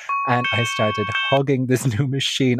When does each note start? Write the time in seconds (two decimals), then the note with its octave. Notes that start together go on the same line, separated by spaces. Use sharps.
0.09 C#6
0.44 G6 C#7 E7 G7
0.79 C#6
1.15 G6 C#7 E7 G7